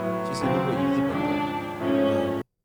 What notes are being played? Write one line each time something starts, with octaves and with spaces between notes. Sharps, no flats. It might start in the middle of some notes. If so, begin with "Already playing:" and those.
Already playing: A2 F#3 B3 E4
D#2 C#3 F#3 C4
C#4
G#1 G#2 F3 D4
G#2 F3 A3 C#4